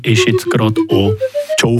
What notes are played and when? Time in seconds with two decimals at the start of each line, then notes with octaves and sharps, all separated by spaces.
0.16 F#4
0.31 F#4
0.45 F4
0.60 E4
0.76 E4
0.90 F4
1.05 A4
1.20 C5
1.34 D5
1.49 D#5